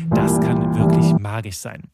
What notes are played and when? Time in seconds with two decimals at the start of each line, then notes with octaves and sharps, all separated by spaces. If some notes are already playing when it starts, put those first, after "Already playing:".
Already playing: E3
0.11 C2 A#2 G3
0.79 C2 A#2 E3 G3